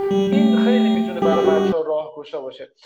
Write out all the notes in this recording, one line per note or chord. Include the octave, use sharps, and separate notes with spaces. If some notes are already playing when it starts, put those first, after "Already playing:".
Already playing: G4
G3
A3
G3 G4
G4
F#4
F#4